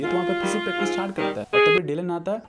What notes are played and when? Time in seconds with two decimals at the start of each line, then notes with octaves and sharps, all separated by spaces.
0.03 G#2 F4
0.41 D#3 G3
0.78 G#2
1.16 D#3 G3
1.53 G#4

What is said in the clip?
है तो वहाँ पे फिर से प्रैक्टिस स्टार्ट करता है। और तभी डिलन आता है